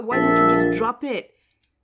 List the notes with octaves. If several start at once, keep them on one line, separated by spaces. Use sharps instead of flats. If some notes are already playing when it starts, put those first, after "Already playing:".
A#1 A4 E5